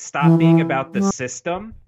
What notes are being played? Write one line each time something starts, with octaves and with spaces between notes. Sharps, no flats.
E3
E3
G3